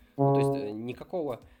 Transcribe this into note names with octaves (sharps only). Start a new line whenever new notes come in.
C#3